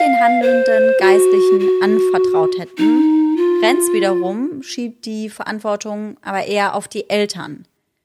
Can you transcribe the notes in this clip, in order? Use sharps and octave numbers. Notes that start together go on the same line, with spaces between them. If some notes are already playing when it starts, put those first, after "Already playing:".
Already playing: F5
C5
F#4
F#4
D#4
F4